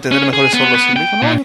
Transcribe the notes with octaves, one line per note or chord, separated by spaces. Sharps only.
C#4
G#4
B3
B3
G5
A#2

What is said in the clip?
tener mejores solos. Y le digo, no, yo